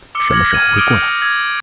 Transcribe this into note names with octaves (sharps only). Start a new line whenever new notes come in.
D6 E6 C#7 G7
D6 F6 G#6 A#6 F#7
F6 G#6 D#7 F#7
D6 D#6 G6 D7 F#7 G7
E6 G#6 F#7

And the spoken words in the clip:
什么时候会过来？